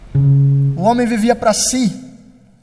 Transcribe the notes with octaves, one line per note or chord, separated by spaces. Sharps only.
C#3